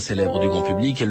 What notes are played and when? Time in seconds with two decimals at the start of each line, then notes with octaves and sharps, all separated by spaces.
0.17 E3
0.26 C4
0.34 G3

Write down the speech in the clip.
célèbre du grand public,